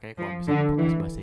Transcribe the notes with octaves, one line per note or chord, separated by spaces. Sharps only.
F3
D3
E3